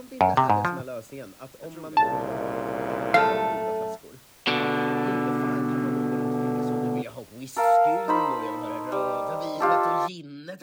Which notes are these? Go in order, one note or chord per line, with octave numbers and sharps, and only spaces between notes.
F#2
C3
G#2
F3
C2 A#2 C#3 A5
F#2 A3 A4 F5
B2 D3
A4 A#4 F5
D#4 C5 B5
G3
F4 G4 A4